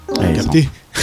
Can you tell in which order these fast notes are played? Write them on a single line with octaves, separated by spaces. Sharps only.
G4 C#4 A#3 D#4 F#4